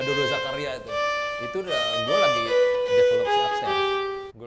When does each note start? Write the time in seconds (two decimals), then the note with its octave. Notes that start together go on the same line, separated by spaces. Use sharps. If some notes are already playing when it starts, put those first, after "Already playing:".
Already playing: C5
0.89 D5
1.69 D#5
2.08 D5
2.47 B4
2.86 B4
3.26 G#4
3.66 G4